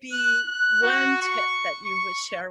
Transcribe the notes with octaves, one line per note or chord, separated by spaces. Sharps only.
F#6
F#6
F#4
C#6
C#6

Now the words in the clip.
be one tip that you would share